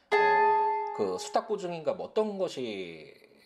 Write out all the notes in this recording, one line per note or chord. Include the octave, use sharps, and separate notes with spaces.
G#4 A5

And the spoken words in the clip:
어, 그 수탁 보증인과 뭐 어떤 것이